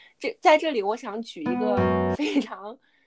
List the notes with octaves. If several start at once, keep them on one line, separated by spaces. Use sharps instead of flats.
B3
F#2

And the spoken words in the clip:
这在这里，我想举一个 非常，